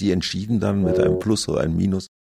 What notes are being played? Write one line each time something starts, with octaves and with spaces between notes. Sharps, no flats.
F#2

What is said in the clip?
die entschieden dann mit einem Plus oder einem Minus.